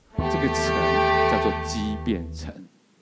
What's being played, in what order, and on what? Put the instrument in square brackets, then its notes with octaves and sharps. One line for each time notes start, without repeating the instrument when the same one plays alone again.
[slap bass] D#2 E3 B3 [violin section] A3 G4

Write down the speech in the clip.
这个城叫做基遍城，